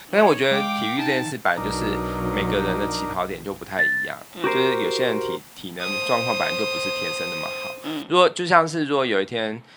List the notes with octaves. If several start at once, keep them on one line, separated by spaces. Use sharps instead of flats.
C#5
G#3 F5 G5 D6
D#4 A5
B1 F#3 D4 D#4 A#4
A6
F#4 G4 A#4 C5
C5 D#6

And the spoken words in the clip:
但是我觉得体育这件事，本来就是每个人的起跑点就不太一样。嗯，就是有些人体体能状况本来就不是天生那么好。嗯，如果就像是如果有一天